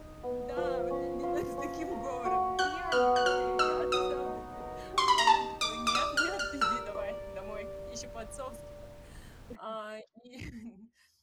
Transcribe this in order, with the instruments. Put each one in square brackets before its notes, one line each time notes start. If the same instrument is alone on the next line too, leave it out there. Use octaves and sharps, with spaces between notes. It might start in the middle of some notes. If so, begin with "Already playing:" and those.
Already playing: [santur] D#4
B3
F3
C#4
F4
C#4
A#4
F#4
[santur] F#4 [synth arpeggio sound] F#6
[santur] B3 [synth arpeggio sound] F6
[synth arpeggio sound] F#6
[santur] F#3 [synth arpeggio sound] F6
[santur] D#4 [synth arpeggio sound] E6
[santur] F#3 [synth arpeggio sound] D#6
[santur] D#4
A#4
[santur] G4 [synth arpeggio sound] C6
[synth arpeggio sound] B5
A#5
[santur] G4 [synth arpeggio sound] A5
[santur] D#4 [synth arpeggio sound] D6
[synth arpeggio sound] D6
[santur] D5 [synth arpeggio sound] D#6
[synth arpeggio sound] F6
[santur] D5
[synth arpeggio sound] F6
[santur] A#4 [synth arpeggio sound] E6
[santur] D5